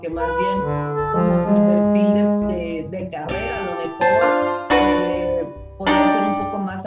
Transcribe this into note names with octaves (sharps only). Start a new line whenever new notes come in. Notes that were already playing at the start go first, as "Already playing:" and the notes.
B4
D3
A4
F3
G#3
G4 A4
C5 A5
D4 F4 F5
D4 F#4 B4
D4 D#4 G4